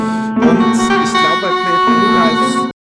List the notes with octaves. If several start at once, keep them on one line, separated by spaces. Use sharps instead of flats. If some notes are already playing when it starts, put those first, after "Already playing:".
Already playing: A3
A3
A#3 G4
F#4
F#4
G4
F#4
F#4
F#4
A#3
A3
A#3
C4